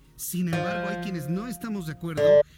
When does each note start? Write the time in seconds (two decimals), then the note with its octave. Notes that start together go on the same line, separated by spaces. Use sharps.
0.53 F3
2.17 D3